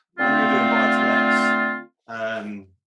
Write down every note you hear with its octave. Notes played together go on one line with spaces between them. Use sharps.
D3 A3 C4 F4